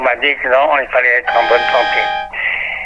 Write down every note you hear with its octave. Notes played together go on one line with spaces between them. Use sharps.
D#5 G5 G#5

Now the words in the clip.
m'a dit que non, il fallait être en bonne santé.